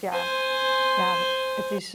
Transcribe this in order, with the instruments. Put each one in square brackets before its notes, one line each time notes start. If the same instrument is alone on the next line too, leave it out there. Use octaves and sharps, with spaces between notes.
[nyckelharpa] C5 G#5